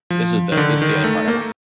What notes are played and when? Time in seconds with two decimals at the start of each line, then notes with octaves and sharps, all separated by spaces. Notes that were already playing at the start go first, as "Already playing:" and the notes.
0.10 F3
0.52 D#3
0.57 D3
0.82 D#3
1.04 A3
1.28 A#3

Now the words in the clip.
This is the this is the other part I wanted.